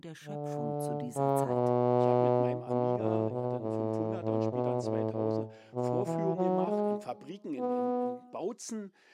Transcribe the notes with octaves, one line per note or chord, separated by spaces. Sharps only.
D3
C#3
B2
B2
A2
B2
A2
A2
B2
A2
A2
B2
E3
F#3
G#3
B3